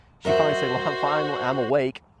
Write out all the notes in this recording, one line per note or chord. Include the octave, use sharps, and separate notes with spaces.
F#4 A#4 C5 D#5 E5